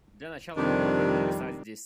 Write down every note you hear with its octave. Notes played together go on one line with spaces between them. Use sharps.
F2 C3 D#3 G3 D4